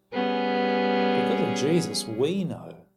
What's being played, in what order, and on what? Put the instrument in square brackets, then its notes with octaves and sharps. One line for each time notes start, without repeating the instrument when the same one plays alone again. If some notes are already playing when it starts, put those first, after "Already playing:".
[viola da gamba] G3 C#4 G#4 [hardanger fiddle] B3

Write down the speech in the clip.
Because of Jesus, we know